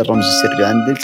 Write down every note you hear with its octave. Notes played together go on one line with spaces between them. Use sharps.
C#4 F5 D#6 F#6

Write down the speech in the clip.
الرمز السري عندك